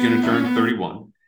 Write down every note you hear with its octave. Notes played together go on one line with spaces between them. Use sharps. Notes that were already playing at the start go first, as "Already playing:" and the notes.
Already playing: B3
E4
C#4
B3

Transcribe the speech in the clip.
going to turn 31.